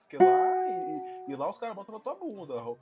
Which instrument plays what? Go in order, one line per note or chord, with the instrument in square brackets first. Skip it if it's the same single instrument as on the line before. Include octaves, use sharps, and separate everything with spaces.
[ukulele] F#4